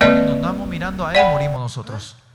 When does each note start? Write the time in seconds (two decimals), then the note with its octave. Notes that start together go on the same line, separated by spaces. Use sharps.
0.01 G#3 A#3 C4 B4 D5 D#5
1.15 D5 F#5 G5 B5